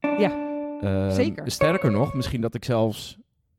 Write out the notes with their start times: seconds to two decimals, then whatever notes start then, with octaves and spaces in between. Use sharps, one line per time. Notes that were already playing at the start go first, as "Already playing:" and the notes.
0.04 D4
1.61 C#5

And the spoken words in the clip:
Ja, Ehm, zeker. Sterker nog, misschien dat ik zelfs